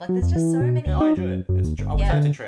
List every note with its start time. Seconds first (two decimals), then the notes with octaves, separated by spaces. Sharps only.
0.09 F#3
0.22 F2
0.35 E3
0.61 B2
0.86 D2
1.00 D#4
1.17 F#2
1.49 F#2
1.64 D#2
1.79 G1
1.94 G1
2.13 D3